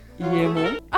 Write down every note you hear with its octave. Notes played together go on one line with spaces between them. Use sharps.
F#3 F4
F#4
A3
G#4
B2 A4
A#4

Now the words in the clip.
伊右衛門？